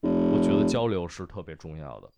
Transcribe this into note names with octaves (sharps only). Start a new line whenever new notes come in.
F1